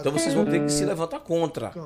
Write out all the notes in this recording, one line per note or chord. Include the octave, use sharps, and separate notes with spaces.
E4
C#4
G#3
D3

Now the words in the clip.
Então vocês vão ter que se levantar contra.